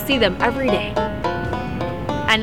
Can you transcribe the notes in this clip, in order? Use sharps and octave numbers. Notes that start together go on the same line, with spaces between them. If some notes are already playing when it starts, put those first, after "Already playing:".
Already playing: G#3
C#4
C#4
G#3 F#4
G#3 A4
F3 B4
B3
F3
D4